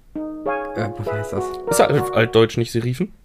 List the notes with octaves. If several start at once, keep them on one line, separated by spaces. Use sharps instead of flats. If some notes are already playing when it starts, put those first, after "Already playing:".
D#4
G#4 C#5 F5 G#5
F4
G#4 B4 E5
F#4
A#4 D5
F#4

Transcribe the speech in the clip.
äh, wie heißt das? Ist halt altdeutsch nicht Serifen?